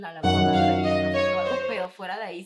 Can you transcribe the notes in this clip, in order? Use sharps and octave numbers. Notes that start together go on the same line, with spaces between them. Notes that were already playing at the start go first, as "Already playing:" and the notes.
F#2 D#3 F#3 F#5
F5
D#5
C#5
C5